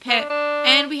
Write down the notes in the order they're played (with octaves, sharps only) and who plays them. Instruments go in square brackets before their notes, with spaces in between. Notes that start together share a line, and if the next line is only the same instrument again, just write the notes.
[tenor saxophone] B3
D4
D4